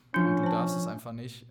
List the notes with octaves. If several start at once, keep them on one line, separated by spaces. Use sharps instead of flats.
F3 C#4 D4 G6
C5 A5